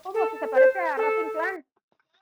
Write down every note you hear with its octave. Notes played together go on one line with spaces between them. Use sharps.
A4
C5
A4